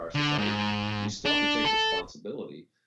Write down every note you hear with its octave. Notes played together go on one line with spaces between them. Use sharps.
D3
G#2
D4
A4